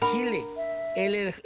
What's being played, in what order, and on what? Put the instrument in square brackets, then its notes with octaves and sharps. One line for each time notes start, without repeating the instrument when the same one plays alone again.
[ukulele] D4 F#5 B5 [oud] A#4
[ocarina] E5